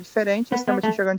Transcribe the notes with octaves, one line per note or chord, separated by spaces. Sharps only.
B3
B3
A3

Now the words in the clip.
diferente, o sistema te enxergando